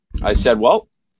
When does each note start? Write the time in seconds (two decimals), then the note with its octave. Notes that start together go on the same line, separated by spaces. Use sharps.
0.14 F4
0.21 D#4
0.28 C4
0.35 G3
0.41 C#4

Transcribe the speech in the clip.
I said, "Well,